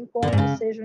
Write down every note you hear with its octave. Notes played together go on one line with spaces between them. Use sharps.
D3
A#2
G#2
C#3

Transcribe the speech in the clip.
encontro seja